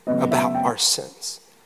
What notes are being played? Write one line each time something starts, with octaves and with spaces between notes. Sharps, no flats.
C#3 F#3 B3 D#5
E5
G5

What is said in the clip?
about our sins.